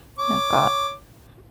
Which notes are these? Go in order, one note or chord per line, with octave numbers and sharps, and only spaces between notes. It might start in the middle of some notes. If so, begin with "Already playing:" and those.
C#5 D6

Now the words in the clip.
なんか